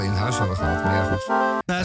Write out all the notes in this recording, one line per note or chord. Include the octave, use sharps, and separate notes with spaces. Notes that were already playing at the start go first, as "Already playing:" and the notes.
Already playing: A#3 D4 F#4
D#5
D5
C5
D5
A3 D4 G4 D#5
F#5
A4
A#4
C5
C5
A3 C4 G4 A#4
C5